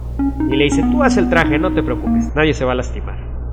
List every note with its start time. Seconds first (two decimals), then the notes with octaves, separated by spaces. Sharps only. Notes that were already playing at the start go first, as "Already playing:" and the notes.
0.19 C#4
0.40 D#4
0.51 D#4
0.72 C#4
0.83 B3
1.44 D#4
2.07 A#3